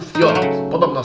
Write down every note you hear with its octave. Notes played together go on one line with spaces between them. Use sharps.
D#4
A3
F3
F#3
C#3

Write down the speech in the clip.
Fjord. Podobno